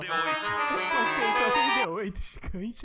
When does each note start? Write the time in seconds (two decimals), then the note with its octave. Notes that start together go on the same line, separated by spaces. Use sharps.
0.09 E3
0.26 D#4
0.43 G#3
0.58 D4
0.76 F#3
0.90 E4
1.03 D#3
1.21 G#4
1.35 B3
1.54 A#5
1.68 G4